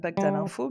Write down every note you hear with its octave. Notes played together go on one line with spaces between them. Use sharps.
G3